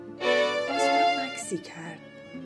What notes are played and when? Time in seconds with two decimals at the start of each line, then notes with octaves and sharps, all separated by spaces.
0.22 B3 F#4 A4 D5
0.75 C#4 F4 A4 F5